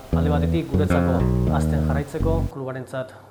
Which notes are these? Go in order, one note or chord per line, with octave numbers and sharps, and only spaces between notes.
E2
F#2
F2
B1
D#2
F#1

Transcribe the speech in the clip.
alde batetik guretzako azten jarraitzeko, klubarentzat